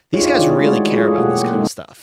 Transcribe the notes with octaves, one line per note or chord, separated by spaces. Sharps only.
D4 D#4 F4 G4 G#4 C#5
D#3 E4 F4 G#4 C#5 D5
E3 G#3 A3 E4 F#4 C#5
F#3 F4 G#4 A4 C#5
B2 A#3 G4 F#5
G#3 B3 D#4 E4 A4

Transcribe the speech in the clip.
These guys really care about this kind of stuff.